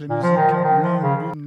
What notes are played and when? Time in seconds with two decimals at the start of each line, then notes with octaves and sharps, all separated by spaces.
0.09 A#2
0.23 F3
0.37 D#3
0.51 F3
0.64 D#3
0.83 F3
1.02 C#3